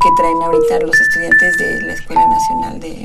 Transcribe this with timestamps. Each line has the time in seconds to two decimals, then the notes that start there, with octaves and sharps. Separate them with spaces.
0.01 B5
0.53 A#4
0.93 A6
1.31 A6
2.16 A5